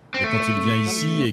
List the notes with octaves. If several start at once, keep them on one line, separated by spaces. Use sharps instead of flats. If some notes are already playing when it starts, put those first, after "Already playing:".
C4
A3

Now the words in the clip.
Mais quand il vient ici et